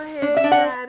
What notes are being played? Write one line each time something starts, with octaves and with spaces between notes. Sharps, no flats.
D4
E5
D4
F#5